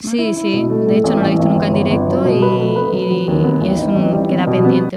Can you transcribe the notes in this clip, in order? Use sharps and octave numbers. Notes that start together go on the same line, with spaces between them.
E4
E4
B2
A3
A2
A1
A1
A1
G1
G1
G1
F#3
B2
B4
A3
B4
F#3
F#3
D#2
B3
A1
D#4
A1
G3
B3
B2
B3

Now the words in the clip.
Sí, sí. De hecho, no la he visto nunca en directo y, y- y es un queda pendiente.